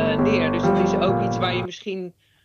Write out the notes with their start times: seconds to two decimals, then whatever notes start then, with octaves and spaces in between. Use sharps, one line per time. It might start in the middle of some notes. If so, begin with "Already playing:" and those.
Already playing: G1 A3
0.19 G1
0.63 F3 G3
1.08 A#2